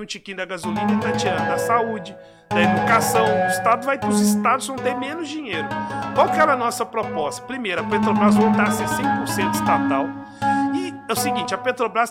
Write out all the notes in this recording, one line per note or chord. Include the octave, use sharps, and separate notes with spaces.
A3
G#3
A3
E3
E3
F#3
E3
G#3
F#3
E3
D#3
E3
F#3
F#3
G#3
B3
C#4
D#4
C#4
E4
C#4
B3
B3
A3
A3
A3
G#3
A3
B3
A3
A3
D#4
D#4
D#4
C#4
E4
D#4
D#4
C#4
C#4
B3